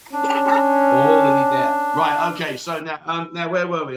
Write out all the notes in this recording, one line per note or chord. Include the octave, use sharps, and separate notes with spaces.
C#4 D4